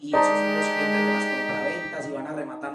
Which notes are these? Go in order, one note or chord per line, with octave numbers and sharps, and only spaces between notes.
G#3 D#4 G4 C5 D5 A5 A#5